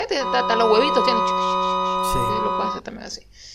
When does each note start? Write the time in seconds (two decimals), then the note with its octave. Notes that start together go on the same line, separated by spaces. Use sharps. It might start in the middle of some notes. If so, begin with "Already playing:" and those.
0.21 F#3 B5 D#6